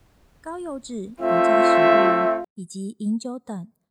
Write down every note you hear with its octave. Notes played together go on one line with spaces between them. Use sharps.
A3 C4 F4 E5